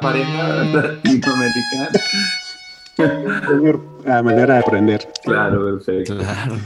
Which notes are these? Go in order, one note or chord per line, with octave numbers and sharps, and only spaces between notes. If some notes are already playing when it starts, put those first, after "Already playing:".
D#3
G#5
F#5
D#3 C#4 D4 C#5 D#5
D3 F#4
A4 C#5 F5
A#4 C5 D#5 F#5 G#5 A5
D#3 F#4 B4 C5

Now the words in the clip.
pareja latinoamericana? La manera de aprender. Claro, perfecto.